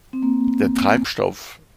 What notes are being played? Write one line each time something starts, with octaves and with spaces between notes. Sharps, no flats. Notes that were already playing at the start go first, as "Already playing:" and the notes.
C4
A#3